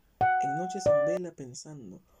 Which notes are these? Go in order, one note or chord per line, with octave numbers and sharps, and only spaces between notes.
F#5
D5